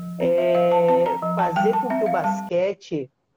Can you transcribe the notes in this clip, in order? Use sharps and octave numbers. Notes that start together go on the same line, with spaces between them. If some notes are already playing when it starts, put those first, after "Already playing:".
Already playing: F3
C4
E5
F3 F5
A5
C4 A5
A#5
F3
A5
G3 G5
A5
C4 E5
F5
G3 A5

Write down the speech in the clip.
é, fazer com que o basquete